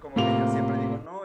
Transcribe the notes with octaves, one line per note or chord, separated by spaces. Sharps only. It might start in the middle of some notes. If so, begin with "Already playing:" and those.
A2 C3 A#3 F4 F7